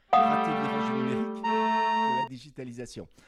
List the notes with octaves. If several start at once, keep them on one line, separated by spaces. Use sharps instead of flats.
G3 A3 G4 F5 F#5 D#6
A3 A#5